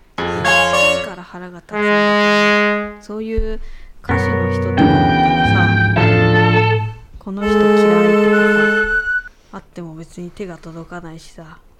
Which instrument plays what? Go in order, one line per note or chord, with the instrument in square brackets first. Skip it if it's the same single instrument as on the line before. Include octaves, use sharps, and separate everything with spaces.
[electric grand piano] F2 [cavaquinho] G#4
[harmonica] C#5 [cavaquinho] F5 C6 [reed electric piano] G#5 G#6
[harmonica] C#5 [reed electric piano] D5
[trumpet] G#3
[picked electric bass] F#2 B2 [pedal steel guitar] B3 A#4 C#5
[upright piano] D2 C#3 E3 [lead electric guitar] G5
[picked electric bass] G#2 F3
[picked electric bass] A2 [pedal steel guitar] F3 D4 F5 [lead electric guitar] A4
[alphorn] G#3 [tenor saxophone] A4
[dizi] F#6